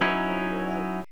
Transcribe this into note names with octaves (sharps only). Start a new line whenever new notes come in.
F#3 C#4 D#4 E4